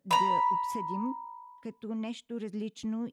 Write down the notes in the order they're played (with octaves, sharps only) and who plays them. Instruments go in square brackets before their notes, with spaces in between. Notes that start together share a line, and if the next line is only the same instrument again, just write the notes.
[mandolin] A#5 B5